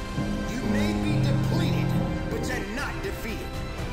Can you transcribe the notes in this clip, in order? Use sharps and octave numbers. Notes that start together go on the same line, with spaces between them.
G#1
G#2
F1
F2
D#2
D#3